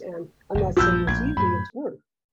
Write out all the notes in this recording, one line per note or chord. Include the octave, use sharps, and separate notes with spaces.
F1 D#2 A2
A#1 G2 F3 E6 G6
A#1 A2 G#6
F#2 A2 B5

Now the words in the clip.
And I'm not saying it's easy, it's work.